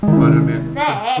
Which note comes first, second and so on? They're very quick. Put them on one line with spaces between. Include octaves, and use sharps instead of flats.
G#3 D#3 E4 C#4 C3